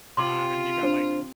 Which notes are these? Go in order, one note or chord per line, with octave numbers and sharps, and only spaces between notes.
C3 F4 C6 D6
D4 C5